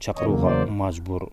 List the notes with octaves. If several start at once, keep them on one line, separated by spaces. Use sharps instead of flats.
E2 C#3 F#3 A#3 C#5 D#5
C5 D5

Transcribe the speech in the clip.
чакырууга мажбур